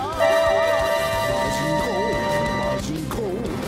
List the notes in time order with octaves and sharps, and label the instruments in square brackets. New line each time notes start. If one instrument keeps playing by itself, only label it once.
[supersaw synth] D5 A#5 B6 [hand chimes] E5